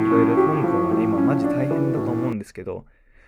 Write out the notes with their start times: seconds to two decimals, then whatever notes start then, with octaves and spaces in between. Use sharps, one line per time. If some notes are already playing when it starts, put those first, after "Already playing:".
Already playing: A2 F3
0.11 C#4
0.37 G4
0.64 F3
0.91 A2
1.18 C#4
1.44 D4
1.71 E3
1.97 A2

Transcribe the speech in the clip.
いろいろ香港はね、今マジ大変だと思うんですけど、